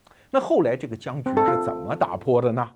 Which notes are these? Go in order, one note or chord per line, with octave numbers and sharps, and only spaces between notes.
C4
A4
F4